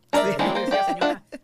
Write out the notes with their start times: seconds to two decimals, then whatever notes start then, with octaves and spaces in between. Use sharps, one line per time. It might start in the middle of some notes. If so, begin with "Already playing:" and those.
0.13 D4 A#4 C#5 D5 E5
0.39 G#3 A#3 C4 D4 E4
0.55 A#3 C5
0.71 G4 D5 G5
1.01 D4 F4 E5 F#5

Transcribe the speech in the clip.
Sí. Pero yo le decía, señora,